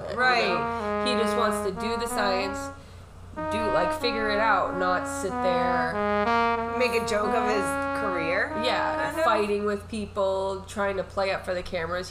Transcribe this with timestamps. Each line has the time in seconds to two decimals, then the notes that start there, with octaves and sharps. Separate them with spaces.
0.17 A#3
0.49 A#3
0.80 G#3
1.76 A#3
2.09 B3
2.41 C#4
3.38 D#4
4.02 C#4
4.66 C#4
5.29 B3
5.93 G#3
6.26 A#3
6.57 A#3
7.22 B3
7.53 C#4
8.49 D#4
9.14 E4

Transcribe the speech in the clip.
it. you Right. know? He just wants to do the science, do like figure it out, not sit there, Make a joke of his career. yeah, kind of? fighting with people, trying to play up for the cameras.